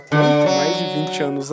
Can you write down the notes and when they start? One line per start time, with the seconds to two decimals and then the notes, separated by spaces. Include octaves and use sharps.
0.12 D3
0.46 F#3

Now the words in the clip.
quanto? Mais de 20 anos